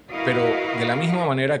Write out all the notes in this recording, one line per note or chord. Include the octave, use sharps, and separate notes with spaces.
E4 F#4 A#4 B4 D#5 F5